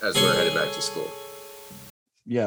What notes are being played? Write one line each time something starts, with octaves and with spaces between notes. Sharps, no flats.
G#4 A4 C#5 G#5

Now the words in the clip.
as we're heading back to school. Yeah,